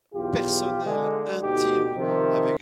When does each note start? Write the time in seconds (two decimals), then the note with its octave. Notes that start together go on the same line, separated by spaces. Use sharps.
0.14 B1 E2 F4 G4
0.86 D3 G#3
1.42 D2 B2 D#4 G4
1.97 C3 D#3 F3